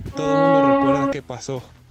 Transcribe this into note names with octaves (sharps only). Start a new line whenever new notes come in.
C#4